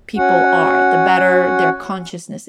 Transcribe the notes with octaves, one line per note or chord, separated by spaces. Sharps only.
C#4 F#4 F#5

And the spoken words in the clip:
people are, the better their consciousness